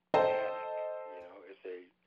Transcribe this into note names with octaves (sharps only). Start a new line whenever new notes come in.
A4 C5 D#5 G5 A5